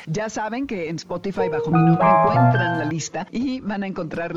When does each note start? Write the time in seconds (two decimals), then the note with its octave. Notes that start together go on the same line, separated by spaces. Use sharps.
1.39 A#4
1.72 E3 F#5 D#6
2.00 C#5 E5 G#5 A#5 C6 D6
2.34 B2 B3 F5 A5
2.55 G6